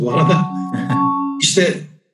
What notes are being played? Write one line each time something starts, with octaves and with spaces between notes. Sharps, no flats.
F#3 A5 C#6
C#4
C#4 A5 C#6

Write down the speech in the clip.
bu arada. İşte